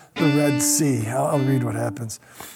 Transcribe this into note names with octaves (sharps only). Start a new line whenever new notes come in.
D4
D4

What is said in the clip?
the Red Sea. I'll, I'll read what happens.